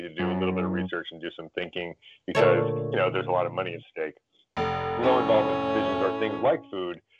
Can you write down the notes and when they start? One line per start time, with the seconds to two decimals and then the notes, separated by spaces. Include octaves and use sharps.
0.20 F#2
2.35 A#2 D3 A3 C#5
4.57 F1
5.02 A2 C#4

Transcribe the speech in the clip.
to do a little bit of research and do some thinking because you know there's a lot of money at stake low involvement decisions are things like food,